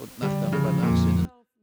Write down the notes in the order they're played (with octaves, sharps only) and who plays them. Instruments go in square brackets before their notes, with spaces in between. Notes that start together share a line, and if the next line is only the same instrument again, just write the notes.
[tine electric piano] D3 [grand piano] G3
[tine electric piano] F3
[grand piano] C#3
[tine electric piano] F3
[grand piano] A#2
[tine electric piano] F2